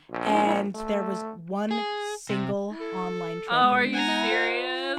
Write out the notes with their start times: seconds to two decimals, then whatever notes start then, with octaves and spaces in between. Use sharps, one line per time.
0.11 A#1
0.74 A3
1.71 G#4
2.29 C3
2.80 A4
3.61 G#3 B3
3.93 F#5 G#5 A#5
4.31 C5 D#5